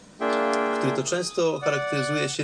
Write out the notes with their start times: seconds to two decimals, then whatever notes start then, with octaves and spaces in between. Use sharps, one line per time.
0.21 A#3 D4 F4 G#4 E5 G5
1.07 D#6
1.62 D5 F#5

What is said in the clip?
który to często charakteryzuje się